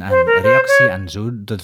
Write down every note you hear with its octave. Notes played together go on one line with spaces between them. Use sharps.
C5
A#4
C5
C#5